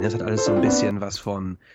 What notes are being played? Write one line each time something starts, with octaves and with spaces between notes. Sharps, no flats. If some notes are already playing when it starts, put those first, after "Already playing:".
Already playing: F4 A4
A4 C5
D4 F4
C4 E4
B3 D4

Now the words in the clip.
Das hat alles so ein bisschen was von